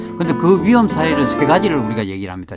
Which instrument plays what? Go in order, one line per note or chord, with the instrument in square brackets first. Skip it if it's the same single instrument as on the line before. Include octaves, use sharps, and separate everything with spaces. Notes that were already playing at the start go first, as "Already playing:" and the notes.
Already playing: [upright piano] A2 F3 A3 [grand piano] B3
[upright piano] A2 F3 A3 [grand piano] B3
[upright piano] E2 D3 G3
[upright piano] E2 D3 G3 [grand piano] B3
[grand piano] C4
D4
[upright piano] B2 A3 E4 [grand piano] D4
[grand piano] F4
A4
G4
[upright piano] B2 A3 E4